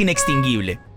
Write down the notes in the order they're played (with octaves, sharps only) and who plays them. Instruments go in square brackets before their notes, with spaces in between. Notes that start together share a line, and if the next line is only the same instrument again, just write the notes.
[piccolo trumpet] C#5